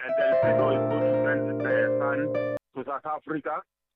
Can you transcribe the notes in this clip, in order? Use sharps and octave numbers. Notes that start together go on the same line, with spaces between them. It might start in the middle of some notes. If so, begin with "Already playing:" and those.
E5
D5
C5
A#2 A3 D4 A#4
G4
A4
A#4
C5
A#4
D5
C5
D5